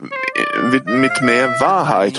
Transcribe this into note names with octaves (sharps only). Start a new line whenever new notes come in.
C#5
C5
D5
D5
D#5
E5
F5
E5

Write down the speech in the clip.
mit, mit mehr Wahrheit